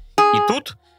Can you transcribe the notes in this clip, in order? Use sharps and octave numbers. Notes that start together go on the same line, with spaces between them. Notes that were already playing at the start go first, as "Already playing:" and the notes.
G#4